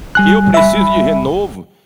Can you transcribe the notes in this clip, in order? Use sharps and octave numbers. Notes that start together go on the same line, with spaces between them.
G3 G#5 F#6
E5 B5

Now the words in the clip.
Que eu preciso de renovo,